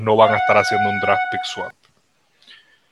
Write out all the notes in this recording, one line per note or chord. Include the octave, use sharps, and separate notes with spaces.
F5
F#5